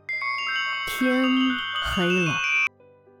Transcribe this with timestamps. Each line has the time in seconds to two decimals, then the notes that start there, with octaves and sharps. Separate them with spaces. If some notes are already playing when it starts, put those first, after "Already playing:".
0.09 C7
0.21 C#6 C#7
0.38 F7
0.47 E6 G6
0.56 F#7
0.73 C#6
0.99 E6 G6
1.24 D#6 F7
1.37 G7
1.41 F#7
1.50 F#6
1.59 G7
1.75 D#6 F#7
1.93 F7
2.02 F#6
2.10 E7
2.26 C#6 D#7
2.44 D7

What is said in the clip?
天黑了，